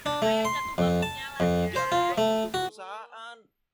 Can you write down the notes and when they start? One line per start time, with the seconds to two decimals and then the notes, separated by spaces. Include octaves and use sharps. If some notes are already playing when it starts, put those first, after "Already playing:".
0.06 D4
0.22 A3
0.45 C6
0.78 F2
1.03 A5
1.40 F2
1.76 C5
1.92 F4
2.18 A3
2.54 F#4